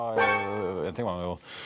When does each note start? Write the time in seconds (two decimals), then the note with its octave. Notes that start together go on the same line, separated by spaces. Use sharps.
0.16 A#4 G5 A5 C#6